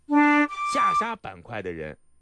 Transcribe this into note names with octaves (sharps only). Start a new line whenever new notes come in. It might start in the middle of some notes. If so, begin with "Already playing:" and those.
D4
D6